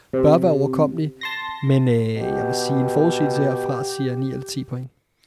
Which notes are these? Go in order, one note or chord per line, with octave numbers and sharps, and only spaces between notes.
C3
A5 C6 A#6
B2 G4